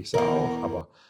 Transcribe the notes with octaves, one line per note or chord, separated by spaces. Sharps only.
E2 A#4